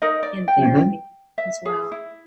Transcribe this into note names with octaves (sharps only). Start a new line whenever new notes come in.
D#4 A#4 D#5
D5
G5
E5
G#4
E4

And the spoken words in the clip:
in mm-hmm. therapy. Mm-hmm as well.